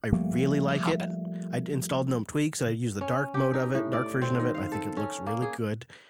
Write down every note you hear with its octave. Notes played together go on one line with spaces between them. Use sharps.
F3 G3 A3 A#3
C#4
G4
D#4
A2
D5
C4
D#3
F5
A4
C#4
A#3
G#4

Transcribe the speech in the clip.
I really like it. I installed GNOME Tweaks. I used the dark mode of it, dark version of it, and I think it looks really good.